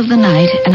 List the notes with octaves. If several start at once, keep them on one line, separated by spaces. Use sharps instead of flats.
C5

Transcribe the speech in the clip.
of the night and